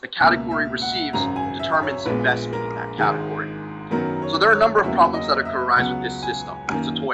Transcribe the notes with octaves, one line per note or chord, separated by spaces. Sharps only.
C#2 B2 A#3 E5
E5
F#5
G#1 F#2 C#3 A#5
G#5
E5
C#5
A#1 A#2 G#3 B3 B4
A#4
G#1 G#2 D#3 G#4
F#2 D#3 F#3 B3 A#4
C#5
C#5
E2 C#3 F#3 A#3 E5
D#5
E5
C#2 C#3 F#3 B3 F#5
G#5
F#2 D#3 A#3 G#5